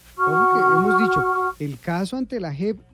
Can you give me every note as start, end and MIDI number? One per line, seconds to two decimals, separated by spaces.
0.18 1.47 66
0.18 1.47 78
0.18 1.47 85
0.18 1.47 89